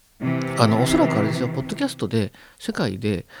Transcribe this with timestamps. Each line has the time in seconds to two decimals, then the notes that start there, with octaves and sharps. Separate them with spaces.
0.22 C3 E3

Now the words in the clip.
あのおそらくあれですよ。ポッドキャストで世界で